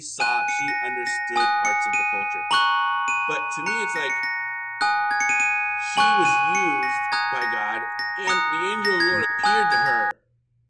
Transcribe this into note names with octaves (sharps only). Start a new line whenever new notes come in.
G#5 F#6 D#7
C#7
C#7
A#6
A#6
G#5 D#6 F#6
C#7
D#7
A#5 C#6 F#6 F#7
D#7
A#5 F#6 C#7
A#6
C#7
A#6
G#5 D#6 F#6
G#6
C#7
D#7
D#7
G#5 C#6 F#6 F#7
D#7
C#7
A#6
A#5 D#6 F#6 G#6
A#6
A#6
A#5 D#6 F#6 C#7
A#6
G#6
G#5 D#6 F#6
G#6
A#6